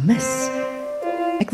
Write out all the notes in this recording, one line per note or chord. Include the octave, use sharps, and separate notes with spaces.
C4
D5
E4 F4